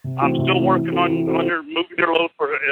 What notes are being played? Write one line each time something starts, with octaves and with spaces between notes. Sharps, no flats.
C3
E3 A3 C4 F#4
C3
E3 A3 C4 F#4
E3
C4 F#4 A4 C5
E3
C4 F#4 A4 C5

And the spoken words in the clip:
I'm still working on on your moving your load for